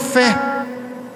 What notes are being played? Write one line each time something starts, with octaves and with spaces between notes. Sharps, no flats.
C#4 C#5